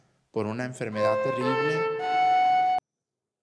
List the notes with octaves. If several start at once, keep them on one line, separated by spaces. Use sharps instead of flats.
C5
A4
F#5